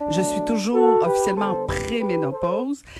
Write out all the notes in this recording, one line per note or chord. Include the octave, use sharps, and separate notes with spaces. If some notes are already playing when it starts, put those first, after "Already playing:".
Already playing: D4
B2 F#3 A3
F#4 A4
G4 B4
D3 G3 B3 A4 C5
G4 B4
G4 B4
A4 C5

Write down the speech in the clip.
Je suis toujours officiellement en préménopause,